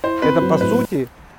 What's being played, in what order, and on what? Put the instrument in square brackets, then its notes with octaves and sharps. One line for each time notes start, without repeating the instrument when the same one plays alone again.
[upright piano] E4 [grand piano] C5
[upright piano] C4 [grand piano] B4
[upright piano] F#3
[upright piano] A2 [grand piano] B4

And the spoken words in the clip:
это по сути